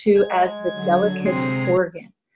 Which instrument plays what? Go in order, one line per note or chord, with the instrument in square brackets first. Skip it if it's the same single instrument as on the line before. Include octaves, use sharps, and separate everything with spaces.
[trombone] G#3 [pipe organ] G#6
[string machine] D3 F#3
[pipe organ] C3 [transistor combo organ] G#3 C6 [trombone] C4 [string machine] A#5